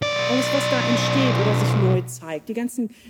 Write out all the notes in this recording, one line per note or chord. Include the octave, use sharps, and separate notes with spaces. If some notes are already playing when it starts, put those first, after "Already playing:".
B1 D5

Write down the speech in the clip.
Alles, was da entsteht oder sich neu zeigt. Die ganzen